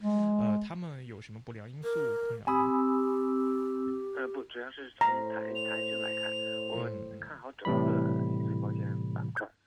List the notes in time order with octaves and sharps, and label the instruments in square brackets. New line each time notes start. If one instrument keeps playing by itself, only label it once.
[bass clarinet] G#3
[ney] A#4
[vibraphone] C4 E6 [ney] G4 [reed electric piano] G#5 B5 D#6
[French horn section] A2 C5 [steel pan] A#5
[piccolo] F7
[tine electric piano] A2 C3 E3 G3 B5